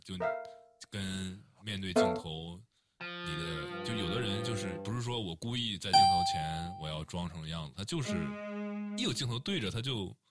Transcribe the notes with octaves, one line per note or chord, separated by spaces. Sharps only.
A#4 E5 F5
B3 A4 C#5 E5 F5 A5
F3
G2
G5
G#3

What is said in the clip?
就跟面对镜头，你的就有的人就是不是说我故意在镜头前我要装成样子，他就是一有镜头对着他就